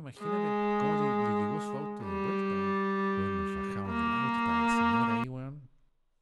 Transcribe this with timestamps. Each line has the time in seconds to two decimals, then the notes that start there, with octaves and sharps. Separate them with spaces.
0.18 G#3
2.03 G3
3.88 A#3